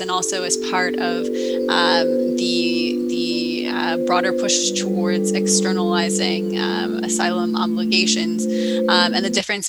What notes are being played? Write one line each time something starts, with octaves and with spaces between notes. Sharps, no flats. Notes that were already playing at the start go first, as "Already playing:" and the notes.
Already playing: F4 A4
D4 G4
B3 G4
B3 A4
D4 G4
B3 A4
B3 B4
D5
F4
C5
B3 B4
D4 B4
B3 C5
B3 B4
F4
F4
B3
D4
D4
B3
B3 D5
B3
B3
F4 C5
D4 B4
D4 C5
F4 D5
G3 B4
G3 A4
D4 A4
G3
G3
F4
F4
G3
F4 B4
F4
F4
A3
D4
A3
F4
A3
A3
D4
D4
A3
F4 C5
B4
D4
C5
A3
B4
B3 B4
F4 B4